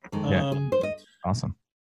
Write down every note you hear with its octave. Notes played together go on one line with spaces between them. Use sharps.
F2 D#3 G#3
G#4
C5
D#5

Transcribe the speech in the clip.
Yeah. Um, awesome.